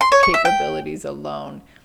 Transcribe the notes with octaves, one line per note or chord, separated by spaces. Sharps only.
C6
C#5
C#6
E5
G5